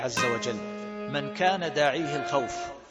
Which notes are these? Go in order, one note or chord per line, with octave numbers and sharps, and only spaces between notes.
G#3 C5 D#5
F4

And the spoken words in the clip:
عز وجل. من كان داعيه الخوف